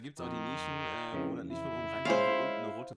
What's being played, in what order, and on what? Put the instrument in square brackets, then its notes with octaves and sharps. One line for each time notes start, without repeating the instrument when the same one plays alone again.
[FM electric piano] F2 [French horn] D#3
[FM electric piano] F2 C#3 E3
[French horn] E4
[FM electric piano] G#3 C#4 F4 [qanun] C5 F5